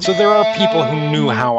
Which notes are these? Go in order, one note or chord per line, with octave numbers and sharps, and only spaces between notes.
A3 E5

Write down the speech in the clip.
So there are people who knew how